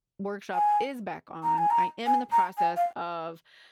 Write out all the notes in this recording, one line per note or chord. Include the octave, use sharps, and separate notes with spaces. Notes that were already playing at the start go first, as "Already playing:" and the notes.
G#5
A#5
G#5
A#5
G#5
A#5
G#5
F5